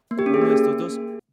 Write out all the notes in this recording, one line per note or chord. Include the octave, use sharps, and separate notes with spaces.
A#3
G4
C#4
G#4
A#3